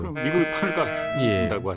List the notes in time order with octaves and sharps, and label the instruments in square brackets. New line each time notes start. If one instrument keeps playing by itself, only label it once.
[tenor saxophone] D#3
[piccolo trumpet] E5